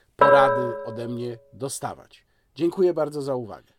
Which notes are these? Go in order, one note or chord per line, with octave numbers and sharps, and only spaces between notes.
G#4 C#5 D5 B5 E6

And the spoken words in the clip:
porady ode mnie dostawać. Dziękuję bardzo za uwagę.